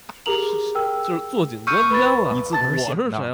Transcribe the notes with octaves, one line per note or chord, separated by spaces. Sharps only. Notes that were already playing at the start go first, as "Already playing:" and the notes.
G4 G#4 A#4 A#5 F7 F#7
A#4 G5 E6
E6
C#6 E6 F6 G6 C#7 D#7
B4 B5 A6
A5 A6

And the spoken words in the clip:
是是就是坐井观天了。你自个儿我是谁？